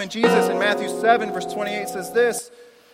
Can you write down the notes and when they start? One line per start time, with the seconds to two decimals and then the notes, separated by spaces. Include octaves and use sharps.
0.23 C#3 F3 F#3 B3 A#4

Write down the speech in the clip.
And Jesus, in Matthew 7, verse 28, says this.